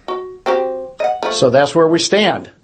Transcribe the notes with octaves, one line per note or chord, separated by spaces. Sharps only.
F#4
C4 F#4 G4
D#5 F#5
F3 A3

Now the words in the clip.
So that's where we stand.